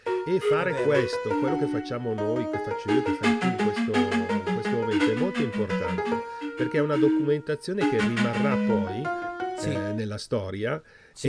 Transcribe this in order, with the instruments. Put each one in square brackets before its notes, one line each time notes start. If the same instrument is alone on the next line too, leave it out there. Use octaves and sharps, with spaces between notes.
[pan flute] F#4 [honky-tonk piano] A#4
[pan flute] G#4
[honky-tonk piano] A#4
[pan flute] F#4 [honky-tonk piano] B4
[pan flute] F#4 [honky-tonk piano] B4
[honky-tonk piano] B4
[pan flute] D4 [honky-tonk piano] A#4
[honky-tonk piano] F#4
D#4
D#4
G#4
A#4
[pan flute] D#4 [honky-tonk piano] G#4
[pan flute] D4 [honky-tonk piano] A#4
[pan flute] A#3 [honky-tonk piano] G#4
[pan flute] F#3 [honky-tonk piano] F#4
[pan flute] G#3 [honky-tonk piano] G#4
[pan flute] A#3
[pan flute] B3 [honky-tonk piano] G#4
[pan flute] A#3 [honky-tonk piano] G#4
[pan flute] G#3 [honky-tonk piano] A#4
[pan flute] F#3 [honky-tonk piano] G#4
[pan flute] G#3 [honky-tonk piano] G#4
[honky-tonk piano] A#4
[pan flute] D#4
[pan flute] D4 [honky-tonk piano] B4
[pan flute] B3
A#3
G#3
[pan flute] F#3 [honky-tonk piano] B4
[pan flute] F#3 [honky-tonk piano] A#4
[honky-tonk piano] G#4
[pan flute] A#3
[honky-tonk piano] A#4
[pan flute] D4
D#4
D4
D#4
[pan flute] D4 [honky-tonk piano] G#4
[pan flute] G#3
G#3
G#3
[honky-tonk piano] B4
A#4
F#4
F4
F4
F#4
D#4
D#4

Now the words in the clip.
E fare questo, quello che facciamo noi, che faccio io, che fai tu in questo, in questo momento, è molto importante, perché è una documentazione che rimarrà poi sì. eh, nella storia sì.